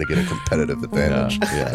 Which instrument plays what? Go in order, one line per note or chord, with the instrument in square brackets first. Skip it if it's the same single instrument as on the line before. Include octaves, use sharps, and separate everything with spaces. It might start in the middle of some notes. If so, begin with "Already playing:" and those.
[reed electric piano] F6
C6
A#3
G#3
G#5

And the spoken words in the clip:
to get a competitive advantage. yeah.